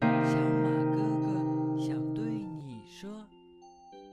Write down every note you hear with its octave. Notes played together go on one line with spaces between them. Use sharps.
C3 D#3 A#3